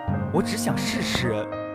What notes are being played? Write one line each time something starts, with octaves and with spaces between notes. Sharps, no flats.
F#2 C#3 G3 A3
A#3
D3 G3 B3
D#1 A3
D#2 B2 F#3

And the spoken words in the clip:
我只想试试，